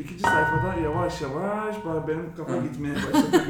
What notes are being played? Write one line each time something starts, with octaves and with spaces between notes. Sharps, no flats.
A#5 F#6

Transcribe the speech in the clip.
İkinci sayfada yavaş yavaş benim kafa gitmeye başladı.